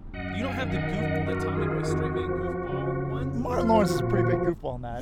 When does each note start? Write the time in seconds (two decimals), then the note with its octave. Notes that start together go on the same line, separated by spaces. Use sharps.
0.13 F#2 D#5 F#5
0.42 F5 G#5
0.56 D#3
0.70 D#5 F#5
0.98 F#2 D#5 F#5
1.27 F#4 A#4
1.40 D#3
1.55 F4 G#4
1.83 F2 F#4
2.25 F3
2.68 C#3
3.10 F2
3.52 F3 F4
3.81 F#4
3.95 A#2
4.09 F#4